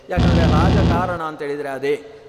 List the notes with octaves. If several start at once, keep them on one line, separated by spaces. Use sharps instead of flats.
A#1 E2